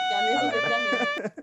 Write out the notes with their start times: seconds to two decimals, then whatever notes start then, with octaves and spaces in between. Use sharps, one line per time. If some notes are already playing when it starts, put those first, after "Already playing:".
Already playing: F#5
0.54 D5